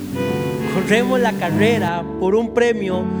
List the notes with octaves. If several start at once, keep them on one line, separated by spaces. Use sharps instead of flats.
C3 F3 B4
A3 C4 G#4
G3
G#2 D#3